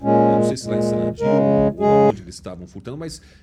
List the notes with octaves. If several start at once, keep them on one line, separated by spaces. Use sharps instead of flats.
A#2 G#3 C#4
A#2 G#3
C#3 G#3 A#4
C#3 G#3 G#4